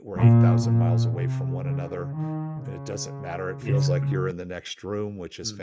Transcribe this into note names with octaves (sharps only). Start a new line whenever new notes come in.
A#2
A#2
C3
C#3
D#3
C#3
C#3